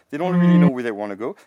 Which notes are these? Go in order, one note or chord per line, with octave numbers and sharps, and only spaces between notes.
F3